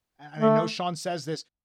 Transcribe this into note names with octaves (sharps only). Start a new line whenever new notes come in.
A3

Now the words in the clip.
and I know Sean says this,